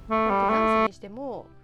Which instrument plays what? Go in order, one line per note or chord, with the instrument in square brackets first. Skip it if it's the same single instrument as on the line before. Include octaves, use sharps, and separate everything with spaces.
[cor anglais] A3
G3
A3